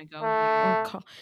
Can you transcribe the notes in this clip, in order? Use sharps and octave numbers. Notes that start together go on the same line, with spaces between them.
A3